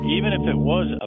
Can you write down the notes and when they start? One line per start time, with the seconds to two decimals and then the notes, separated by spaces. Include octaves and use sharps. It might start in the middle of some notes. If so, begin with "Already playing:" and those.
Already playing: D2 D3 A#3 A#5
0.32 D2 D3 A#3
0.83 D3 A#3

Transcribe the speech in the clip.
even if it was a